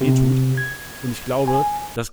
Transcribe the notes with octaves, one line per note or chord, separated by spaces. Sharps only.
C3
G#6
G#5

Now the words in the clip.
wehtut. Und ich glaube, dass